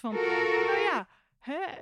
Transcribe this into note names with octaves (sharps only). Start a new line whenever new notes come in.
F4 F#4 A4 A#4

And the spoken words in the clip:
Van, nou ja, hè,